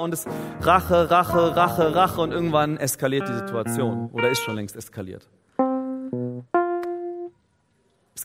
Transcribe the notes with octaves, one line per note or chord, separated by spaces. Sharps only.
C#2 A#2 D#3
E2
D#1 A1 E4 F4
A#2 D#3 G3
A1 D#4 G#4
B2
G3
A#2
A#4
C4
B2
F4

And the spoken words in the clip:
und es Rache, Rache, Rache, Rache und irgendwann eskaliert die Situation oder ist schon längst eskaliert. Es